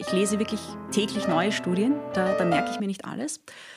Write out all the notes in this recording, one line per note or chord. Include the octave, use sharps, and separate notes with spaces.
D5
C3 D#5
F2
E3
G#3
C3
C3
D5
D#5
B2 E5
B2
A3
D4
D4 D5
D#5
A3
E5
B3 F5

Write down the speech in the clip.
Ich lese wirklich täglich neue Studien, da, da merke ich mir nicht alles.